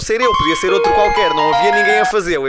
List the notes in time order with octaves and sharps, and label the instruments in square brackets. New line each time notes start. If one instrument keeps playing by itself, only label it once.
[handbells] C6
C#6
C#7
A#4
G#5
C7
B5
A#5
F5
G#6
F#5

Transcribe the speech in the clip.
ser eu, podia ser outro qualquer. Não havia ninguém a fazê-lo.